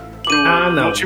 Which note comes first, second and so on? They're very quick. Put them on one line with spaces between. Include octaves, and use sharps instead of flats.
F#7 D6 D#7 G6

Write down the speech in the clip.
pro ah, não, notebook.